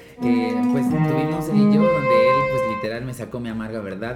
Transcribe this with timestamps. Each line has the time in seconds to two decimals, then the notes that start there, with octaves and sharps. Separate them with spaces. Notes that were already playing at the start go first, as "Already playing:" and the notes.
0.21 B3
0.90 D#3
1.51 G#3
1.83 C5